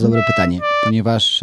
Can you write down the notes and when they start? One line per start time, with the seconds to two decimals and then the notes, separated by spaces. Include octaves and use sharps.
0.14 E5
0.61 D5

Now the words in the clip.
mhm. dobre pytanie, ponieważ